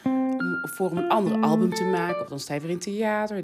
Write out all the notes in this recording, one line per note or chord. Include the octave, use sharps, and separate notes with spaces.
C4
F6
F4
A3
A4
D5